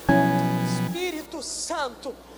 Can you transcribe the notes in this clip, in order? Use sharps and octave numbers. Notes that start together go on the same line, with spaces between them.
B2 F3 F#3 C#4 E4 G#5